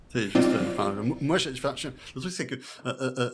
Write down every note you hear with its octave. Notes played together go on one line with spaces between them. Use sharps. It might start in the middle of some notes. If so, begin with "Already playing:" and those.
F#3 C4 D#4 F4 D5